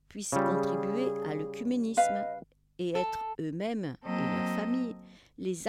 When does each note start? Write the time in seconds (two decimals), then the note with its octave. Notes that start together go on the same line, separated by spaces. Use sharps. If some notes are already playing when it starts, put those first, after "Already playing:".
0.32 C#3 G3 F4
0.51 G#4
1.97 B4 D#5 F5
2.95 A4
4.04 F#3 A#3 C4 A4 D#5